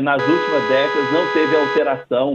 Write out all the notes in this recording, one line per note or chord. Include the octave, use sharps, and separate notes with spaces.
G#4 B4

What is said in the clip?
nas últimas décadas não teve alteração.